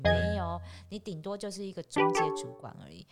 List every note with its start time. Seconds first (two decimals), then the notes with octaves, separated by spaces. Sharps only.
0.05 F2 G#4 D#5 G#6
1.96 D4 G4 B4
2.15 G4 A4 C#5